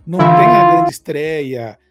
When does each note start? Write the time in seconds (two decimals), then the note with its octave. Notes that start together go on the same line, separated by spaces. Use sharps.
0.19 D3 E3 E4 F4